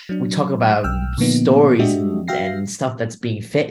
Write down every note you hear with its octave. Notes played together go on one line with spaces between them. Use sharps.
F#3 D4
B1 G5 E6 F6
A#2 D3 F3 A#3 B3 D#4
G#3 D4 F#4 G4 D#5 E5
F#4 E5 F5 G5 A#6 C7